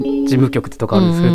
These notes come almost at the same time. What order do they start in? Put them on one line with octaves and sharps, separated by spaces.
G#4 C#4 A4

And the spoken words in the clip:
務局ってとこあるんですけど、うん。